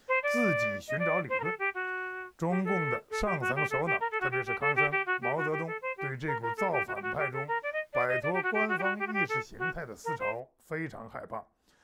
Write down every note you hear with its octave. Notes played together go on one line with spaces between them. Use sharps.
C5
D5
D#5
D5
C5
A#4
A4
G4
F#4
G4
A4
A4
G4
F#4
G4
A4
G4
A#4
A4
F#4
G4
G4
A4
G4
G4
F#4
G4
F#4
G4
A4
C5
G4
A#4
A#4
A4
G4
F#4
G4
F#4
G4
A4
A#4
D5
D#5
D5
D#5
D5
G4
F#4
G4
F#4
G4
F#4
G4
F#4
G4
A4
F#4
A#4
C5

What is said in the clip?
自己寻找理论。中共的上层首脑，特别是康生、毛泽东，对这股造反派中摆脱官方意识形态的思潮非常害怕。